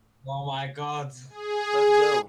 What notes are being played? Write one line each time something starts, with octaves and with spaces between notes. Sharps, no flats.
G#4